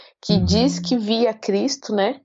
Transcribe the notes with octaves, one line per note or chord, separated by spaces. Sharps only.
F3
A2
F2
F3